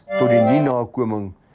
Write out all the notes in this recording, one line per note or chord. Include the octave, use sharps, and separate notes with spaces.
G3 D5 F5
D5 F5
C4
E5 G5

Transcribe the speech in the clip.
tot die nie nakoming